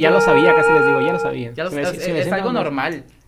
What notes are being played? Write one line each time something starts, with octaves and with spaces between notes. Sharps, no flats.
A#4 G#5 F6